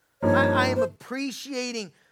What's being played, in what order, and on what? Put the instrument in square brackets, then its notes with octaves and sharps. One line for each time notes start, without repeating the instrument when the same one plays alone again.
[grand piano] G2 F3 A#3 D#4 [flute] C#5
[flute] C5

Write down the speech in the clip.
I, I am appreciating